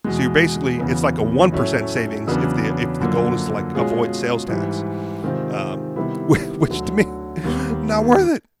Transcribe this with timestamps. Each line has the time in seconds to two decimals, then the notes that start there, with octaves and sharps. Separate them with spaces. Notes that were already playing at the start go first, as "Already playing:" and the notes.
0.05 E2 B2 G#3
0.78 E2 C#3 F#3 B3
1.52 A2 F#3 A3 C#4
2.27 E2 C#3 F#3 B3 D4
3.00 F#2 D3 F3 A#3
3.75 B2 G#3 C#4 F4 G#4
4.48 G#2 E3 G3
5.23 C3 D#3 G#3 C4 F4
5.96 C3 D#3 G3 B3 E4
6.70 D2 D3 F#3
7.44 D#2 D#3 G3 B3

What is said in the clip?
So you're basically, it's like a 1% savings if the, if the goal is to like avoid sales tax, um, which to me, not worth it.